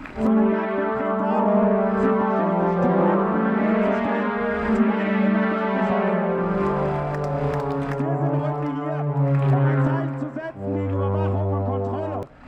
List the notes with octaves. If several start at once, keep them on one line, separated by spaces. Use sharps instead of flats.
G3 A3
G#3 A#3
G3 A3
G3 A3
F3 G3
E3 F#3
G3 A3
G#3 A#3
G3 A3
G3 A3
F#3 G#3
F3 G3
D3
C#3
D3
C#3
C3
G2